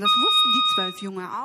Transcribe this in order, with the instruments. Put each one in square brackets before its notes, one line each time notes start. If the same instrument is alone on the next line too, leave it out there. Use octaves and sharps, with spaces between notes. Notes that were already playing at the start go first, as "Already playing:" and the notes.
[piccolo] D#6